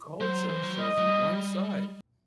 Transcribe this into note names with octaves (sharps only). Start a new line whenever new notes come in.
F#3 C5
E3
F#3
G3 D#5
F#3
G3